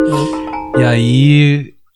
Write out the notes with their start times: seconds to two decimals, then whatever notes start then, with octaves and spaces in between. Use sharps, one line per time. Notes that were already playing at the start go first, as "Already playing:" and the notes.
Already playing: D#4 F#4 A4 C5
0.12 A#5 C6
0.33 A5 B5
0.47 A5
0.53 G#5 A#5
0.74 D#4 F#4 A4 C5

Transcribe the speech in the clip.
Ah. E aí,